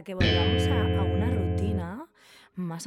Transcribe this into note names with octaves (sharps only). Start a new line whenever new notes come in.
F2 G#2